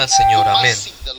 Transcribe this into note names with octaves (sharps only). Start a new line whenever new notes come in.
G5